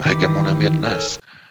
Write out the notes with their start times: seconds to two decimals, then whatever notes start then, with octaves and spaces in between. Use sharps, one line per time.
0.05 D#3 E3 G4 B4 D6
0.86 A4 A#4 C#5 G#5